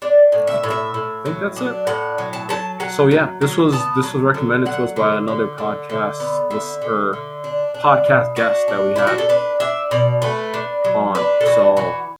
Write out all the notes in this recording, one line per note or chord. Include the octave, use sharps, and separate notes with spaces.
D4 D5
A2
E5
A2
E5
A2
F#3
D4
A2 F#5
F#3
A5
F#3 A5
F#3 F#5
F#3
F#3
B3 A5
F#3
D3
F#3 F#5
D3
D3
D3
D3
B3
D3 E5
D3
D3
D4
D4
B2
D4 F#4
D4
D4 E4
F#4
A4
D4 B4
D4 E5
B2 D5
A3 B4
D4
F#3
D4 B4
A4
E3 F#4
E3 F#4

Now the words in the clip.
I think that's it. So yeah, this was this was recommended to us by another podcast list or podcast guest that we had on. So